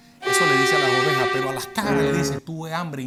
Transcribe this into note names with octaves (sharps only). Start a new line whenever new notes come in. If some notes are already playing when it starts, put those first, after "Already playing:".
F#4 G4
D2 C#3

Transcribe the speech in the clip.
Eso le dice a las ovejas, pero a las cabras le dice, tuve hambre y